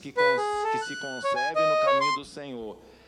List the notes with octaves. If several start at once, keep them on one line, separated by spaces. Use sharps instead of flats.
B4
G#4
A4
F#6
C#5
G#5
D#5
C#5
C6